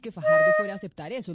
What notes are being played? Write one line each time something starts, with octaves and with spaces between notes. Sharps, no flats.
D#5